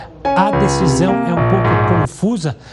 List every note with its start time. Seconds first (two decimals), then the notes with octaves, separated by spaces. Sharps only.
0.25 C#4 G#5
0.53 C#2
0.81 C3
1.08 A#3
1.37 A#1
1.64 G#2